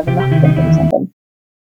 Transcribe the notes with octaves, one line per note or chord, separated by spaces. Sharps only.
C3 G4
G4
D#3 E4
D#4
E2 E4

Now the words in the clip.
över natten till exempel.